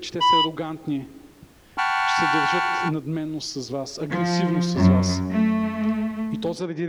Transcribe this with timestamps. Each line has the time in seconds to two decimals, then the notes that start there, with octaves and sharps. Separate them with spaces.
0.20 B5
1.78 F#5 G5 A5 B5 C#6 F6
4.10 F3
4.75 F#2
5.33 A3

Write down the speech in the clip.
че те са арогантни, че се държат надменно с вас, агресивно с вас. И то заради